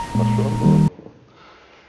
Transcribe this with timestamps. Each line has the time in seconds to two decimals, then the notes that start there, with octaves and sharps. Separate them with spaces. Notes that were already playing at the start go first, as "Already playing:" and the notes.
Already playing: A#5
0.15 A#2 G#3
0.63 D#3 G3 A#3